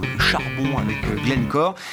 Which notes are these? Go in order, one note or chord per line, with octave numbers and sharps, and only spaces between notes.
C3
F#1
C3
D3
C#2
C#3
F#1
D3
C#2